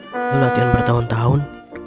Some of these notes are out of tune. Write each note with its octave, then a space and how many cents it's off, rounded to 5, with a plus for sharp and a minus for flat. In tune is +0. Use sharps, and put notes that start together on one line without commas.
B3 -15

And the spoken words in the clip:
lu latihan bertahun-tahun